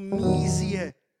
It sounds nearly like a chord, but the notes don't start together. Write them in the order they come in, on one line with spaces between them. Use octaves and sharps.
G3 F2 A#2 F#3 D#3